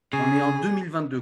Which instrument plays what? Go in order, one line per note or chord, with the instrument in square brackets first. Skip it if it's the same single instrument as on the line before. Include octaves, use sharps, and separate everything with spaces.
[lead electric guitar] C#3 [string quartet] G#4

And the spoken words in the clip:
On est en 2022.